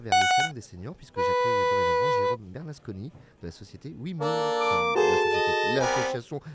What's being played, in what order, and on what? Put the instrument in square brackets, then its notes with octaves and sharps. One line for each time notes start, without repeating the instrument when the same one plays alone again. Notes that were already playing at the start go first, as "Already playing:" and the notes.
[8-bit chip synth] F#5
[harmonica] B4
[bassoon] A#3 [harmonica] D4 A4
[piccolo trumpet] D6
[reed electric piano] F#4 G#4 A4 [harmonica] C5 [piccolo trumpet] A5
[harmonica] D#5
[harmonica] G3 B3 G#5 [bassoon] C4 [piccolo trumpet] A#4